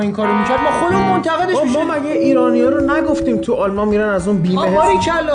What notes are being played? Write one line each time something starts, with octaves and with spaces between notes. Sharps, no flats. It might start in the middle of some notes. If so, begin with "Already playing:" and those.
A#3 B3 A#5
C3 G3 A#3 D#4
E4 C#5
A#5